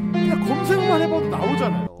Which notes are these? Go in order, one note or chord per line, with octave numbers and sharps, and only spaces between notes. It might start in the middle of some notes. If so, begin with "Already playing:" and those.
Already playing: A#2 F3 G#3
F4
B2 G3 G4
G#4
F#2 D3 F3 G#3
A4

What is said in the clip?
그냥 검색만 해봐도 나오잖아요.